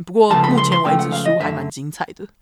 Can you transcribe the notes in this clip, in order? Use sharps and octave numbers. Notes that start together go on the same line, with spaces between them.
C#2 C#3 F3 A3 A5
B5
C6
C6
C#2 C#3 F3 A3 G5
F#5
F5
D#5
F#2 D3 F#3 A3 E5